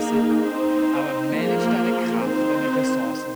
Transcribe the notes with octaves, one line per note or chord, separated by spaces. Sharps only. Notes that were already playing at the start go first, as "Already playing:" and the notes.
Already playing: A#3 D#4 G#4
C4 D#4 C5
F3 A#3 G#4
D#3 C4 D#4 C5